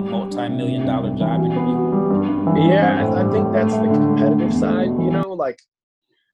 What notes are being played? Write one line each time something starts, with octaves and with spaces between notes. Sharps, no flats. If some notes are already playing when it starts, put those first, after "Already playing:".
Already playing: G3
G3
D4
C3
C3
C2
C2
E3
F#4
B3
F#4
G3
G2
G2
E3
G2
C4
A2
G3
A2
A3
A3
D3
A3
A3
E2
A3
B2
E3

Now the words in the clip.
multi-million dollar job interview? Yeah, I, I think that's the competitive side. You know, like